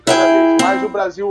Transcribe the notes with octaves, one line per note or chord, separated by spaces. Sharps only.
E4 G#4 G5
C4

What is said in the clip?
cada vez. Mas o Brasil